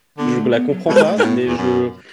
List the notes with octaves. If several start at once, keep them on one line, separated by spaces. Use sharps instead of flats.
D3 B3
A3
B3
F#3
B2 G#3
A3
G#2
A2 B3
B3
E2
F#2